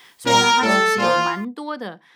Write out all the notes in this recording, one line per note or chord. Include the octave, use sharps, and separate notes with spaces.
A#2 G3 A#4
A2 G3 A4
A#2 F3 F4